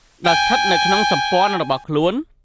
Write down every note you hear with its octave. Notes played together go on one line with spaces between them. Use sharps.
G5 G#5